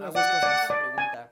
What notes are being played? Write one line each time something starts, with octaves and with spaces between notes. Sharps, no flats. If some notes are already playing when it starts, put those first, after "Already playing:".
D5 F#5
D5
D5
G#5